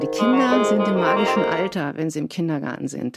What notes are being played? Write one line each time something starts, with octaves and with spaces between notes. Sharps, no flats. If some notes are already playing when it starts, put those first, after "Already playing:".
Already playing: G#2 D#3
G#3
F#3
F2 C3 D#3 G#3
G#3
A#3
C4
A#3
C4
A#3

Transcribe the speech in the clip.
Die Kinder sind im magischen Alter, wenn sie im Kindergarten sind.